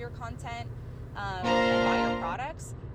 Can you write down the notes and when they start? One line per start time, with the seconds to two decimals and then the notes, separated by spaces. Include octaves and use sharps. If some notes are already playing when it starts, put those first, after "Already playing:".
1.43 A#3 D4 F4 C5 A#5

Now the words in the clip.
your content um, and buy your products,